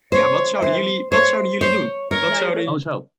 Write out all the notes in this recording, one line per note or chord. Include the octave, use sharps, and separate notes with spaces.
C5 C#5
C5
C5 C#5
C5 C#5
A#4 C#5